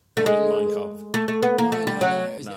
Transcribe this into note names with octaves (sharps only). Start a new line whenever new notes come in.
A3
G#3
A3
A3
B3
A#3
A3
G3
F#3